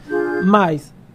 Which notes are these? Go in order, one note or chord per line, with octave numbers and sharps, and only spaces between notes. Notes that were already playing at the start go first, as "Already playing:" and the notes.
D4 F4 G#4 G6
G6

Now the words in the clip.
Mas